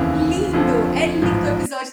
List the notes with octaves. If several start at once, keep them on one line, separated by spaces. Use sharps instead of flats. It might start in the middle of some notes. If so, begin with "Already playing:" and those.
Already playing: F1 D#2 C#3 E3
F1 F2 D3 F3
A1 G#2 F3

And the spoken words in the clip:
Lindo, é lindo o episódio.